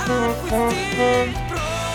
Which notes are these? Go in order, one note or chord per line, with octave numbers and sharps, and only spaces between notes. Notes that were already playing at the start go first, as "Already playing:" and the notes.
B3
A#3
A3
A#3
B3